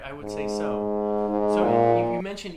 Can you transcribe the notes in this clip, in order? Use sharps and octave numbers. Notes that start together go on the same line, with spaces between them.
G#2
G#2
A#2